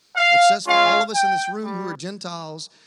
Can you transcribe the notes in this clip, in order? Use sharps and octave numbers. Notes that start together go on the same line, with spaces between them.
F5
G#3 C#4 F4 F5
G5
G3